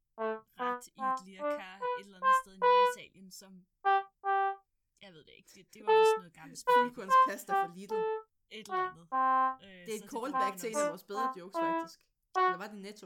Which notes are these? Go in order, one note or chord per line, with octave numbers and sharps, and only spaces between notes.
A3
B3
C4
D4
B4
C5
B4
G4
G4
A4
B4
C5
G4
A4
F#4
C4
C4
D4
C4
E4
F#4